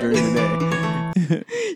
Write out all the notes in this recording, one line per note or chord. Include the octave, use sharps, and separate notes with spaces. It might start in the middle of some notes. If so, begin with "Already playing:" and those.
Already playing: C4
E3
E3 D5
E3
C#5
A3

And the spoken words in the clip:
during the day.